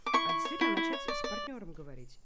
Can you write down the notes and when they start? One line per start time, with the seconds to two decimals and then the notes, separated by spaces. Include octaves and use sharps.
0.06 D6
0.13 E4 C#6
0.29 E4
0.45 C#5
0.61 E4
0.77 E4
0.93 C#5
1.08 D5
1.24 D5